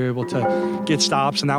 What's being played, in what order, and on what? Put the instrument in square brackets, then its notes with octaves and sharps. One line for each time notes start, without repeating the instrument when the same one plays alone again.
[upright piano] F3 [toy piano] F4
[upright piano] G3
[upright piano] G#3 [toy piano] C5 G5
[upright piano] G3
[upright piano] G#3 [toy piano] F4
[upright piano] G3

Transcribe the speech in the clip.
were able to get stops, and that